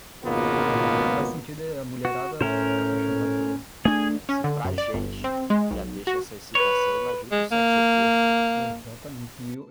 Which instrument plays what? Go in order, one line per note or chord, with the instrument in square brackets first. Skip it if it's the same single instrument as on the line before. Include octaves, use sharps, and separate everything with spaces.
[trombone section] G#1 C#2 B2 A#3 B3 F4
[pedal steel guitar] F#4
[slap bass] A2 [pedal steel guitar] C#4 A#4 C5
[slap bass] A3 D4 [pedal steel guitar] G#4 G#5
[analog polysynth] C#4
D3
F#2
D5
G1
C4
G#3
B1
F#4
[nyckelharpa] B4 [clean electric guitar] C#5
[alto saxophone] G#3
A#3